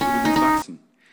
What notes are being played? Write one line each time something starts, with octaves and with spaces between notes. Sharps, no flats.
C#4
D#4
D#4